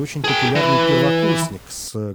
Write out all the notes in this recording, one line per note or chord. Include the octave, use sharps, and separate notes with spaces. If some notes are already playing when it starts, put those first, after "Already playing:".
G#4 G5
E3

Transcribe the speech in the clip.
очень популярный первокурсник с